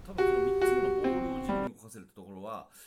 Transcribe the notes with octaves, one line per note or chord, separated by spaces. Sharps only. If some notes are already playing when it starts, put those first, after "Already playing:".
F#4 G4
F#4
C4
G3